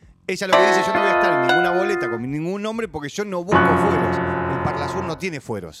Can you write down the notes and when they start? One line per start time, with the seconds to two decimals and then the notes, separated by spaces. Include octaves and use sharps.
0.53 A3 C4 E4 F#4 D5
0.95 F4 B4 D#5
1.49 F#5
3.52 F1 F#2 F3 G#5 C#6 F#6